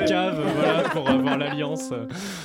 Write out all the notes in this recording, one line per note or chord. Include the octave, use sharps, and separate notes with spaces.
D#4
C4